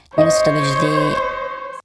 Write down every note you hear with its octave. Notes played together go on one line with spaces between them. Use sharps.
C5 C#5 D#5